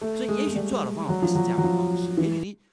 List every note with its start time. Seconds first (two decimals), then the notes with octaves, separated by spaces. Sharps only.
0.01 A3
0.28 G#3
0.47 G#3
0.56 G3
1.09 F#3
1.22 F3
1.35 F#3
1.58 F#3
1.64 F3
2.17 E3